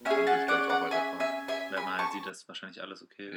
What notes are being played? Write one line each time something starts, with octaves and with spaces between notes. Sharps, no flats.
C#4 E5 G#5
G#4
F#5 A5
D5 F#5
D5 F#5
E5 G#5
E5 G#5
E5 G#5
G#5 B5
A5 C#6